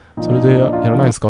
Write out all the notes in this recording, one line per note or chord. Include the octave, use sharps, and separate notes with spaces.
A#2 F3 D#4
D4
D#4
D4
D#4
F4
D3 F3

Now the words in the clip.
それでややらないんですか？